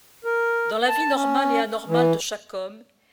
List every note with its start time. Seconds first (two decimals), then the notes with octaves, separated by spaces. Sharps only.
0.24 A#4
0.88 A5
1.14 C#4
1.88 E3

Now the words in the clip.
Dans la vie normale et anormale de chaque homme,